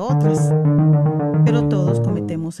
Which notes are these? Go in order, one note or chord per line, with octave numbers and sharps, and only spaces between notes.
D3
D#3
D3
D#3
D3
D#3
D3
D#3
D3
D#3
D3
A#2
G#2